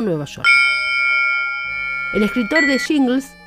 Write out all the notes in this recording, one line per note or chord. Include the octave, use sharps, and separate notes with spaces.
F6 C#7 D7
B6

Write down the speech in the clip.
Nueva York. El escritor de jingles,